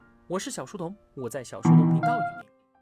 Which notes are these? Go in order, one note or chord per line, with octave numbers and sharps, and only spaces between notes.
B2 D#3 E3
F5